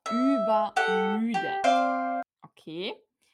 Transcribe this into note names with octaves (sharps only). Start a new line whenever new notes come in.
E5
G4 A4 F#5
G4
C4 C5 D5 F5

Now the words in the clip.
Übermüdet. Okay,